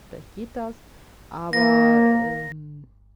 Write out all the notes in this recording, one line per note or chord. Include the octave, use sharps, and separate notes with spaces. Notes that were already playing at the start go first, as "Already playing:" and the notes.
A#3 A#6